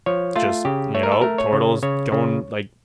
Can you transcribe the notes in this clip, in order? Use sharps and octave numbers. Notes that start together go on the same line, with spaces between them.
F3 C#5
A3 F4
C#3 G4
A3 C#5
A#4
A4
A3 A#4
C#5
C#3
C#3 C#5
C#3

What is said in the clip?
just you know turtles going like